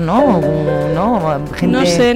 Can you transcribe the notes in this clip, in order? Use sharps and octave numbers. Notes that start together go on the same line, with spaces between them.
G2 F#3 D5
D5
C5
C5
G2 D3 F#3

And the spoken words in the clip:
¿no? O- ¿no? Gente... No sé,